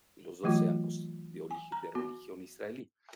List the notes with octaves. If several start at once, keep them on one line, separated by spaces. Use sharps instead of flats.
E3 F#3 A3 F4 F#4
G#5
A#5
B3 F#4